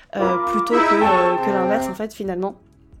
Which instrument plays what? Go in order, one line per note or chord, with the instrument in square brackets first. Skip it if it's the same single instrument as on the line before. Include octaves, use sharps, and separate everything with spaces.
[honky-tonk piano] F4 A#4 B5 [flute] D6
[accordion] D#4 E4 E5 [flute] G#4
[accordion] F#3 A4 C#6 [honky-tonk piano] G5 A5 E7
[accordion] C3 C4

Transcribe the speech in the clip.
Plutôt que, que l'inverse en fait finalement.